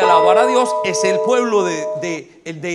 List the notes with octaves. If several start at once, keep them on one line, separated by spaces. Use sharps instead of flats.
A4 D#5 B5